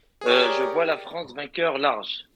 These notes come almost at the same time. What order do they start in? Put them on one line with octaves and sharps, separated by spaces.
G#4 C#5 G4 A#4 D5